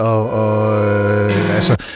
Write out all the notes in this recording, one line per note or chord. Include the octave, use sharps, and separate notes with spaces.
F4 B4
E3 F#3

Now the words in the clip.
og, og øh, altså,